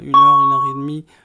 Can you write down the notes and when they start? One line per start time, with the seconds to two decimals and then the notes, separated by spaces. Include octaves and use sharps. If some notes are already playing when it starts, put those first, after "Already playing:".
0.14 C#6